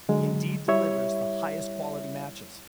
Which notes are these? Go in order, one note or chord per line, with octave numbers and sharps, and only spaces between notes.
D3 F#3 G#3
G3 E4 C#5 E5